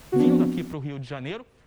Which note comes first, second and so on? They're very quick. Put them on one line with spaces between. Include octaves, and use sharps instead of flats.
F#4 B3 D4 C4 F3